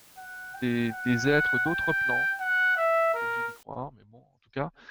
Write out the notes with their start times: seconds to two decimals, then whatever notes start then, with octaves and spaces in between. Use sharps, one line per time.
0.18 F#5
0.54 G5
0.92 F#5
1.29 F#5
1.66 G5
2.40 F#5
2.77 E5
3.14 A#4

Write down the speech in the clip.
des, êtres d'autres plans. On n'est pas obligé d'y croire, mais bon, en tout cas,